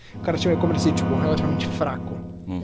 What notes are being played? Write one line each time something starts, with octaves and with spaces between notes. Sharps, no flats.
F2 G#2 B3